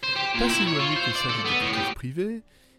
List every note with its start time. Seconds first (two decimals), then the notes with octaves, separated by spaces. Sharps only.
0.04 C5
0.16 G4
0.35 A#2
0.49 E4
0.67 C#5
0.79 F4
0.96 C5
1.15 D5
1.29 A4
1.45 B3
1.61 A2
1.73 G4